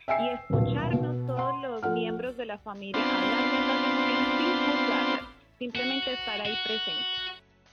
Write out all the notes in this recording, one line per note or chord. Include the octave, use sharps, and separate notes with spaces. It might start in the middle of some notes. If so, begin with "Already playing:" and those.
E5 G5 G#5 E6 C7
D#1 B1
B2
F#5 C6
F3 A4 F#5 F6
B3 C4 D4 F4 C5
F#4
F#4